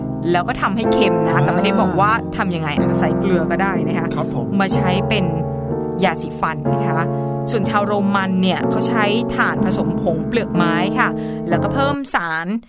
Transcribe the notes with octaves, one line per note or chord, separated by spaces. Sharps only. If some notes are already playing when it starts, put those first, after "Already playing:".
Already playing: C#2 C3 D#3
A2 A3 C4 F4 A4
F2 D#3 F#3
C2 C3 F3
C2 C3 D#3 F#3 A3
D#2 C#3 A3 C#4
D#3 A#3 D#4 F#4 A4
C#3 A3 C#4 F4
A#2 A3 C#4 A4
C3 F#3 A#3 C#4 A4
C#2 C3 D#3 A3
D#3 A3 D#4
F2 C#3 A3 C4 D#4